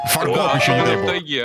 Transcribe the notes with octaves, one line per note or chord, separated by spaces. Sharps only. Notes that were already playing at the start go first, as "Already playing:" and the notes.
Already playing: F5 G#5
G#5
D#5 G5
D5 F5
B4 D5
G4 B4